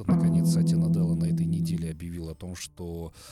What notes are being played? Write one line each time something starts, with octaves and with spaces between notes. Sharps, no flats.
E3 F3 G#3 B3